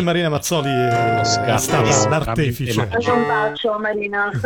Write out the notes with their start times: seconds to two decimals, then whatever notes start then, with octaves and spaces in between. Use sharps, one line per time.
0.58 F5
0.91 E2 C3
1.68 D#3 E4 F#4 G4
3.04 D3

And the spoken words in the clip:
Marina Mazzoli è, è stata l'artefice. Un bacio Marina.